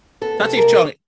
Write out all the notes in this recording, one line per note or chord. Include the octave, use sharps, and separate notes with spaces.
B3 A4
C3 A4
C3 A#4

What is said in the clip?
Tahith Chong,